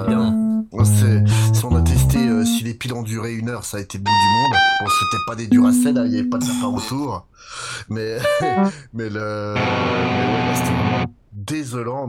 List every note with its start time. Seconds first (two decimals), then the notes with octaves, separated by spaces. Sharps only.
0.07 A3
0.80 G#2
1.31 A2
1.71 E2
1.95 C2
2.15 A#3
4.06 A#5
4.53 G5
4.88 D#6
5.52 B3
8.24 D5
8.42 F#4
8.57 G3
9.56 F2 B2